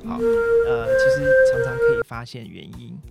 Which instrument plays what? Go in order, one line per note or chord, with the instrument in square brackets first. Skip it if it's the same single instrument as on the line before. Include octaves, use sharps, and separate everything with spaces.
[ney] A#4
C5
C5
A#4